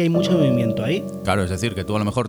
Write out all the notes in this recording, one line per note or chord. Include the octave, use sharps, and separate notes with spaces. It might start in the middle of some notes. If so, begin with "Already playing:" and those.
F#2 C#3 E3 G3 D5
C#5
D5